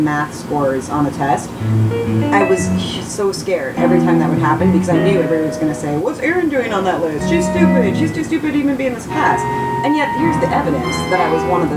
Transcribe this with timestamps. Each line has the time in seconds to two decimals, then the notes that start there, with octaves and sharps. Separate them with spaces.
1.60 A2
1.91 A#4
2.07 A2
2.22 D4
2.41 E5
2.58 F#2
3.77 E3 B3 E4 C5 G5
4.37 C3 E4
4.59 F#2 F#3 A5
4.91 E3 A3 C#4 F#4 G4 D#5
5.13 B4 D#5
6.59 A2 C4
7.19 D2 F#3 D#4 A#6
7.56 F#2 F#3 B3 E4 E5 B6
7.87 A2 D#3
9.11 C3 F#4 G#4 A#5
10.18 E2 D3 D#3 C4
10.82 G#2 B4 C6
11.15 E2 G4 A4 B4